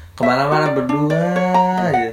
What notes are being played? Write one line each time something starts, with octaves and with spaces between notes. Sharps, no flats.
E5
F#4
D5
D4
D5
C#5
A#5
D#5
F#5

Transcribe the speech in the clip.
ke mana-mana berdua aja.